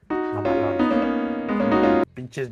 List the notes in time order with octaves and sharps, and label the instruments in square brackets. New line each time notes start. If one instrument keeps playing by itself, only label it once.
[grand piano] D#4 F#4
C#4 F4
B3 D#4
A#3 C#4
A#3 C#4
G#3 B3
A#3 C#4
D#4 F#4
C#4 F4